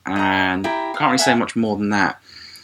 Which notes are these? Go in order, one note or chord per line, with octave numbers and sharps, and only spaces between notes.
D#5 A#5
E4 G4 G5 A#5
F5
E5 F#5 G#5 A5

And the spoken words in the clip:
And can't really say much more than that.